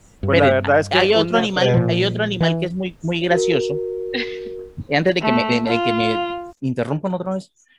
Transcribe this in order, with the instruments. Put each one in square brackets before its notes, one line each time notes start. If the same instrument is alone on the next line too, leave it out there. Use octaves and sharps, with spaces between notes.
[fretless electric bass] G2
A#2 F3
E3
[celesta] F#4 A#4
[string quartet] A3
F4